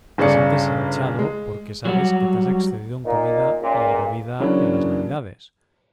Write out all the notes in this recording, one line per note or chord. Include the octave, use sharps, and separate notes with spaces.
G1 C#3 G#4 D5 C#7
G#3
F#3 G3 F#4
A#2 D#4
C#2 A#2
C#3 E3 F#3 A#3 C#4 D4